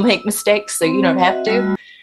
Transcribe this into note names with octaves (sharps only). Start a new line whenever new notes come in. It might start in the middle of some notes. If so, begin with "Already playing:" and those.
E6
C4 C5
F#4 D#5 E5 F#5
G3 A3 F4 F#4 B5 E6